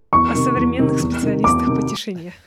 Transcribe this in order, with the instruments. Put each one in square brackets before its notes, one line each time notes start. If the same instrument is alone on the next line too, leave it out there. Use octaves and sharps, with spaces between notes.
[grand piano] E2 [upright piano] C#6
[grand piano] C3 D#3
E2
C3 D#3
E2
C3 D#3
[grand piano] E2 [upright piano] D6
[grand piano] C3 D#3